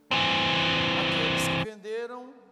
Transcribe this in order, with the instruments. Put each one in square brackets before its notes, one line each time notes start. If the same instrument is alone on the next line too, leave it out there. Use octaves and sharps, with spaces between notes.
[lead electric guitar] E3 C4